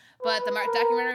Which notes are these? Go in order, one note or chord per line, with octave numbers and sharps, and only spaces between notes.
B4
A#4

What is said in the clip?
But the mar- documentary